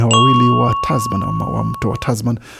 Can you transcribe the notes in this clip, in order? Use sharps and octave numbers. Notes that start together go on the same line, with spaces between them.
C#6 F7